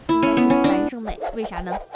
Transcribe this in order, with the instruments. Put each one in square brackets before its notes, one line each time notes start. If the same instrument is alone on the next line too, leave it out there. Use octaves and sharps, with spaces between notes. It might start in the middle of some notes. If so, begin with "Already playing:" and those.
[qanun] E4
C#4
B3
C#4
D4